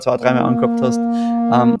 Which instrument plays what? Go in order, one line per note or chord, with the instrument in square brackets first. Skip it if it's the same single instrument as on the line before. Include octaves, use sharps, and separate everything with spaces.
[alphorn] A#3